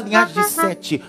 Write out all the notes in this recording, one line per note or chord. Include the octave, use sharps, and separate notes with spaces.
F4
G#4
E4